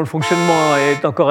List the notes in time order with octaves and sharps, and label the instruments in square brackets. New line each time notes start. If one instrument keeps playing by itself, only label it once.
[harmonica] F4 A4